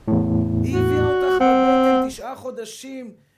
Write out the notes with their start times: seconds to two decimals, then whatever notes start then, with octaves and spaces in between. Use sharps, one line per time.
0.08 E2 A2
0.73 F#4
1.41 C4 F#5